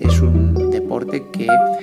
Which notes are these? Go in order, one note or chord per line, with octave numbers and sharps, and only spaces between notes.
E2
F#4
F5